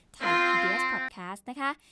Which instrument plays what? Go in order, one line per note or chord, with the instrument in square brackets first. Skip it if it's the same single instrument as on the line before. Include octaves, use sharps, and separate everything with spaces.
[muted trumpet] C4 [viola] F4